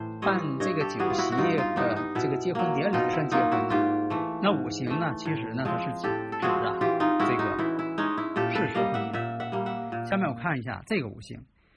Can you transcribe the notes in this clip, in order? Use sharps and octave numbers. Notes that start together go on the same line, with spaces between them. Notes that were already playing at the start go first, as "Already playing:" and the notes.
Already playing: A2 E3 C5
E3 G3 C4 C#5 D#5
G2 C#5 D#5
G4 A4
E3 G3 B3 F#4 G#4
F4
E4 F#4
F#4
G2 D#4 F4
D#4 F4
E3 G3 B3 D#4
D#4
B2 E4
F#3 A#3
B2 D#4 F4
E4
F#3 A#3 D#4 F4
E4 F#4
G#2 F4 G4
E3 A3
G#2
E3 A3
A2
F3 G#3 C4
A2 G4 A4
A4
F3 G#3 C4 F#4 G#4
E3 F4 G4
D#4 F4
G#3 C#4 E4 F#4
D#4
E3 E4
E4
G#3 C#4 D#4
E4
A#2 G4 A4
A4 B4
G3 A#3 D#5 F5
E5 F#5
A#2 E5 F#5
E5 F#5
G3 A#3
E5 F#5
A#2